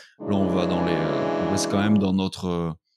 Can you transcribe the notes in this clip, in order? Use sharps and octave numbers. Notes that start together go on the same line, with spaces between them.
E2 C#3 E3 F#3 G#3 D4